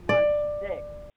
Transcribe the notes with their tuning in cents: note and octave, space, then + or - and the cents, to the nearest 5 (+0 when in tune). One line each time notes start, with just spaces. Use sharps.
D5 +15